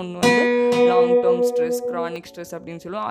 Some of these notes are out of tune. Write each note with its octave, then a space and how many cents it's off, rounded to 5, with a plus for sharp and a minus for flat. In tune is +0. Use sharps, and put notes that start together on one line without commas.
B3 -30
B3 -5